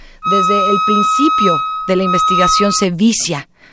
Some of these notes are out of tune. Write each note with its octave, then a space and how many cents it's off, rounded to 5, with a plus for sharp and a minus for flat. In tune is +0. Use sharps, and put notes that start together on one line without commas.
D#6 +40
D#6 +35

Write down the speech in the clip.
Desde el principio de la investigación se vicia